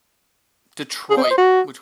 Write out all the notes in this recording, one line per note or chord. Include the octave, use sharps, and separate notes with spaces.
G#4
C4
D#5
C5
F#4